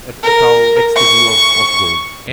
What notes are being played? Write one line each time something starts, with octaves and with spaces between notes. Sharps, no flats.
A#4
C#6